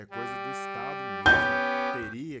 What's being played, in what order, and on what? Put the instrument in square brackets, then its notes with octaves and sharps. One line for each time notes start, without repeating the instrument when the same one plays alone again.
[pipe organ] G3
[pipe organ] B3 C#4 G4 [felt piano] G6